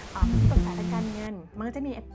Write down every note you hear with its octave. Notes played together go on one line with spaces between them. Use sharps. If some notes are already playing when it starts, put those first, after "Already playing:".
A#3
A2
E3
F3